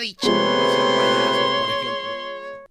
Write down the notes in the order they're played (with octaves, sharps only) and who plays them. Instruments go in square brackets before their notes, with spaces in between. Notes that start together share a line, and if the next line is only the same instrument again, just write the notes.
[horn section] C3 A3 B4 [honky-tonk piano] F3 G#3 B3 [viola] C#5 [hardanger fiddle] C6